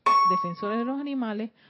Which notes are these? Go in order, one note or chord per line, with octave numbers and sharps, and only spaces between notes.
C#6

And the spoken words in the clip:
defensores de los animales